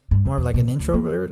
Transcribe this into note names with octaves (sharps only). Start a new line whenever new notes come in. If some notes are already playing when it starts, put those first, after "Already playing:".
G2
E2
E2
B2
D#3
D2
A#3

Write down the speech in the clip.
more of like an introvert.